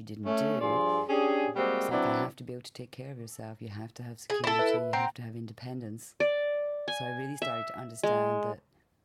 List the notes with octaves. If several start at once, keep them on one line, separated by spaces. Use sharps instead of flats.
A3 C#4
G2 F3 G#4 D5 C6
C#4 D4 G4 G#4
G3 G#3 A#3 C4 F#4 G4
F#3 C4 D4 E4 B4 D5
G#4
E4 A4
B4 E5
C4 F#5 G5 A#5
D5
G#5
E5
G#3